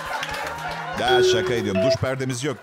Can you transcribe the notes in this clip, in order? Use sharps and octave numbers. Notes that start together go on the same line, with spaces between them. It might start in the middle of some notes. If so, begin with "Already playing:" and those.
F#4
E5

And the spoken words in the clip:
Ya şaka ediyorum. Duş perdemiz yok.